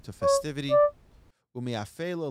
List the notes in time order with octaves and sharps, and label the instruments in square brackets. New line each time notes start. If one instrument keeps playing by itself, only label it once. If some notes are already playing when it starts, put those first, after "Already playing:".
[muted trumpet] C#5
D5